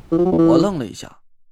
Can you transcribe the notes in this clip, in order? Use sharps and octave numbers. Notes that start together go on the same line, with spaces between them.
E3
F3
F#3
E2
E3